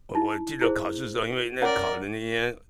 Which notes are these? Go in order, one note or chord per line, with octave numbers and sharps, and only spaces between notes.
D#4 E4
E4 G#4 C5
C#4 A#4 C#5 D5 F#5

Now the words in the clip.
我我记得考试的时候，因为那考的那天，